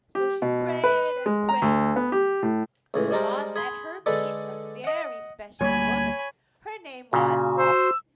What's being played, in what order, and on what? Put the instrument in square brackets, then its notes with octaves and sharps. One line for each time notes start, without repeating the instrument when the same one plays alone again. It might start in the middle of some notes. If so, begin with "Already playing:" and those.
[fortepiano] G4
B2
B4
G#3
A#5
D2
B3
G4
A2
[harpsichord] C#2 A2 E3
G3 G#3 D4 A#4 C5
G#4 B5 C6
D3 G#3 D4 A4 B4
D#5 F#5
[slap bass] D2 G3 A#3 [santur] C#5 [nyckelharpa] G#5 B5
[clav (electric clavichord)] A#2 C#3 [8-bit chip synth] F#4
[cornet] C5 [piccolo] E6